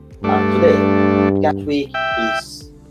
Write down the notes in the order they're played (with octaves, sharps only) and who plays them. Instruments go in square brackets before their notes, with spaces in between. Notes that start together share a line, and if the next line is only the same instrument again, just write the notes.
[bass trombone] G2 [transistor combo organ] A3 D4
[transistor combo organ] E5 G5